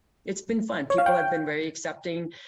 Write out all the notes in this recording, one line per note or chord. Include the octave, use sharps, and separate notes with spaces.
C#5
F5
G5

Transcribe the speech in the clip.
it's been fun. People have been very accepting,